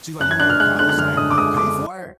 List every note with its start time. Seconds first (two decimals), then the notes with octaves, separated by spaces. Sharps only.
0.20 F#2 F#6
0.31 G#6
0.40 D4 F#6
0.50 F6
0.60 G#3 F#6
0.79 D3 F#6
0.89 F#6
0.98 F#2 F6
1.17 D4 D#6
1.30 D6
1.38 G#3 D#6
1.56 D3 D6